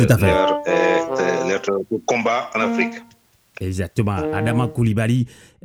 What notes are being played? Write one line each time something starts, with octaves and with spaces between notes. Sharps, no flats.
D4
E3
C3
A#3
D#3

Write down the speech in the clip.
l'heure est l'heure combat en Afrique. Exactement. Adama Koulibaly,